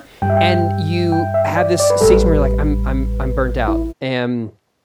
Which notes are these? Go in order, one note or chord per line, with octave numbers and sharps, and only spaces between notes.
G2 G3 G5
E5
G5
G5
E5
D5
D5
B4
A1 A2 G3 A4
B4
E4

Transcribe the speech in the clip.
Yep. And you have this season where you're like, I'm, I'm, I'm burnt out, and